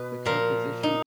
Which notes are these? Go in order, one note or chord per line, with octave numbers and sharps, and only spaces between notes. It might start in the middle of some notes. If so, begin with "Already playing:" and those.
Already playing: B2 B4
A#2 F3 A#4
D#4